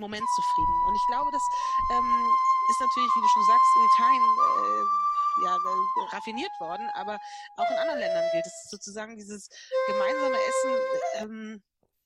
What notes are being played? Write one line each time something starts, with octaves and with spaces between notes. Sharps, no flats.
C6
B5
C6
D6
C6
B5
C6
D6
C6
D6
C6
B5
A5
G#5
F5
E5
D5
E5
C5
F5
E5